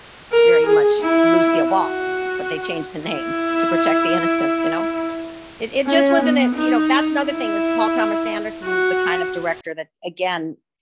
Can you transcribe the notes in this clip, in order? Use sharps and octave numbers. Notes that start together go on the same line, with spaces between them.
A#4
G#4
E4
F#4
E4
C#4
B3
D#4
E4
F#4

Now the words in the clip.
very much Lucille Ball, but they changed the name to protect the innocent, you know. It, it just wasn't a, you know, that's another thing is Paul Thomas Anderson is the kind of director that again,